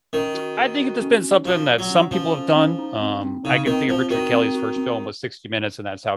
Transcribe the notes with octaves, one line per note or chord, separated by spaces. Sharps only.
D#3 C#4
F#4
A4
F#4
C#4
C#4
F3 F#4
F#4
F#3
C#4
F3 C#4
A4
C#4
D#4
C4
C4
C#3 D#4
D#3 C4
F3 C4
D#3 F#4
C4
F#4
C4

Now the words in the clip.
I think it's been something that some people have done. Um, I can think of Richard Kelly's first film was 60 minutes, and that's how